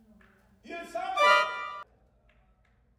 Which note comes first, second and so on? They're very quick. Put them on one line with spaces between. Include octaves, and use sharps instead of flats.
D6 D5 B5 F6 D#5